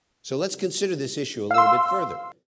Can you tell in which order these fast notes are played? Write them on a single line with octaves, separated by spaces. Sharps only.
F5 E6 C6